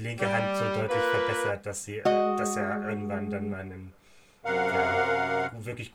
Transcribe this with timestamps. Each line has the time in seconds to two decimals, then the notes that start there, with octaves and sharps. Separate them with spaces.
0.19 G3
0.89 A#3 F4 B4
2.05 G#3 F#4 D#5
4.45 F#2 C3 A#4 F5 F#5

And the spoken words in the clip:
linke Hand so deutlich verbessert, dass sie, äh, dass er irgendwann dann mal einen, ja, wirklich